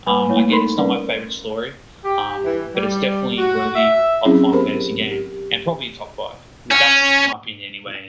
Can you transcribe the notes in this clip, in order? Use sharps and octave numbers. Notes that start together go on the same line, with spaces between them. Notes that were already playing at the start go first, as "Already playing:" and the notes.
G3 A#3 B4 G#5 B5
A3 A#3 E4 C#5
D#4 A4 A#4 B5 C6
G3 C#4 A#4 B4 D5
G4
E3
G3
F#4
E5
F#3 C4 C#4 E4 G#4
B3 G4 A#4 C5 B5
G4
C#4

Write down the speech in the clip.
Um, again, it's not my favorite story, um, but it's definitely worthy of a Final Fantasy game and probably a top five. Yeah. That's my opinion anyway.